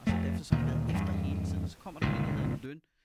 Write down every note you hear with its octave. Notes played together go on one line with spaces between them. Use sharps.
F2 A3
D2 A#2 D#3
E2 G2
G1 C#2 A#2 D#3